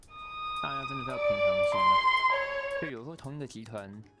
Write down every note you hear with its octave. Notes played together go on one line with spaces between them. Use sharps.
D#6
D5
C6
C#5